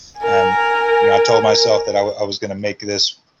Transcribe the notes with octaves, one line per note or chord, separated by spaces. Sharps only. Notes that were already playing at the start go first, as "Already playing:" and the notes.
A#4 G#5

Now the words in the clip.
um, you know, I told myself that I, was going to make this